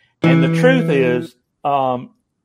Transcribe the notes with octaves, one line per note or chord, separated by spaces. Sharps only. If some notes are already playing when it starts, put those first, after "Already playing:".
E3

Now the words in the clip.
And the truth is, um,